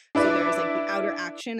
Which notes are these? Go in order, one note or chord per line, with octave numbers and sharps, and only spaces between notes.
D4 E4 B4 D5 E5